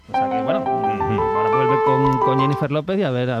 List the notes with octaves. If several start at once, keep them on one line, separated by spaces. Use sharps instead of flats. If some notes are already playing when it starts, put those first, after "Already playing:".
C4 G5
F#5
E5
G4 G5
G5
A5
A4 B5
C6
D6
C6
B5
B5
G4 B5
C6